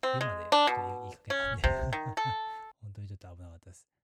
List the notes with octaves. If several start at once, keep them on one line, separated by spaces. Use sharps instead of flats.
C4
G#3
D4
B2
C#4
C3
D#3
A4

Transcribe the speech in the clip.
湯までちょっと言い言いかけたんで、本当にちょっと危なかったです。